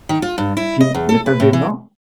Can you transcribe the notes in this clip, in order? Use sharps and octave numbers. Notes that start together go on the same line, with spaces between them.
D#3
F4
G2
E4
D#5
E2
A4
B4
A2
E3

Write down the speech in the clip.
¿sí me estás viendo?